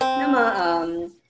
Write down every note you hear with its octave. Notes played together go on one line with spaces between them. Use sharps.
C4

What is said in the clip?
那么，嗯，